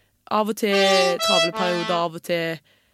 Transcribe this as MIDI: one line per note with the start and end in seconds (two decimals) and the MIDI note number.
0.72 1.10 67
1.19 1.45 76
1.54 1.96 57